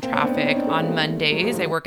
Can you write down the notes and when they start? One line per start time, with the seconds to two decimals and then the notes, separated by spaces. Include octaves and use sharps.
0.02 A#3 C4
0.13 B3 C#4
0.24 C4 D4
0.35 C#4 D#4
0.46 C#4 D#4
0.56 C4 D4
0.67 A3 B3
0.78 G#3 A#3
0.89 G3 A3
1.32 F#3 G#3
1.43 F3 G3
1.54 D#3 F3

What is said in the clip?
traffic. On Mondays, I work